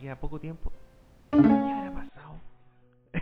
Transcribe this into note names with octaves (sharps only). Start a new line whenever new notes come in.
D4
C#3
A3
C#4